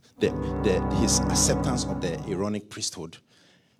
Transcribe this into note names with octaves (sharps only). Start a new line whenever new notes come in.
C2 G2 D3 D#3 B3 C#4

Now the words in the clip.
the, the, his acceptance of the Aaronic priesthood.